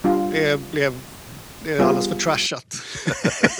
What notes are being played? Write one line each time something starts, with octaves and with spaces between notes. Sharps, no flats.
G3 D4 F4
G3 B3 F4 G#4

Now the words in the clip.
det blev det är alldeles för trashat.